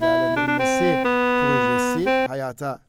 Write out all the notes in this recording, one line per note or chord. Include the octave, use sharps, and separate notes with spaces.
E4
D4
D4
C4
B3
C4